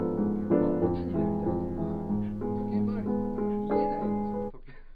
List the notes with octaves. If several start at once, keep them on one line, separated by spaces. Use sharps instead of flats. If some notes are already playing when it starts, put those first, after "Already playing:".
Already playing: G#2 F3 B3 D4 A4
G#2
F3 B3 D4 A4
F2
E3 G#3
F2
E3 G#3
G#2
G#3 B3
G#2
G#3 B3
G#3
D4 G#4 B4
G#3
B4